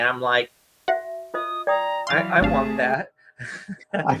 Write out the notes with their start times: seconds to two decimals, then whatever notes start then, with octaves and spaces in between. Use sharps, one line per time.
0.88 F#4 E5 F#5
1.34 F4 C5 D#5 D#6
1.67 D5 G5 A#5 D#6
2.07 E3 F#3 F5 C6 A6
2.41 G#1 C3 A3 D4 G#4 F5 A5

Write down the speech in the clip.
And I'm like, I I want that.